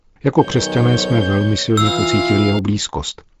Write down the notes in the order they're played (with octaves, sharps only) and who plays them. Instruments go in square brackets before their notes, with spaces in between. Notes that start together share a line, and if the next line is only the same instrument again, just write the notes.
[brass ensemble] B1 G#2 D#3 [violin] C#5 G6
[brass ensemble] E3 F4 [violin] F5 [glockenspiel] E6